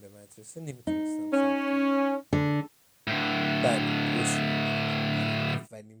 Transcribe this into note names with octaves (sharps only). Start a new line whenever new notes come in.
D#4
C#4
D3
A2 D3